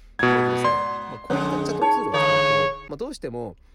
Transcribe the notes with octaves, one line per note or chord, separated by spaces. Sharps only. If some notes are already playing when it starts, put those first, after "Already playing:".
G#2 B2 B3 G#6
D5 C6
F2 D3 G#3 C#5
D#4 C#5 A5
D3 G#3 A4 C#5 E5 F5